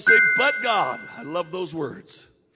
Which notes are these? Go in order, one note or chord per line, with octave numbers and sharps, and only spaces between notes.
F#6 G6 C7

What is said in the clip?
say, But God, I love those words,